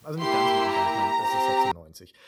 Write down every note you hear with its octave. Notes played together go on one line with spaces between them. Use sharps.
A#3 E4 G4 C6
A#5
C4 G4